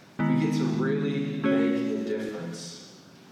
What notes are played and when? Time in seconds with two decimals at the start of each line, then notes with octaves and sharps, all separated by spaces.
0.19 D#3 G#3 B3 E4
1.44 A3 C#4 F#4 C#5